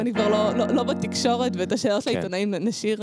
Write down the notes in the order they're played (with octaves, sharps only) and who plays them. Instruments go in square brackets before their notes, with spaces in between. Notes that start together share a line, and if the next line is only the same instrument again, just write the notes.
[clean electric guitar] F#2 A#3 F4 C5 D#5